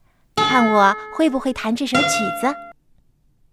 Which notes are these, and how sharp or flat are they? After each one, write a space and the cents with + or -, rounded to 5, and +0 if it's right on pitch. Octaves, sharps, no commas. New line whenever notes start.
A4 -45
F5 -30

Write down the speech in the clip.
看我会不会弹这首曲子。”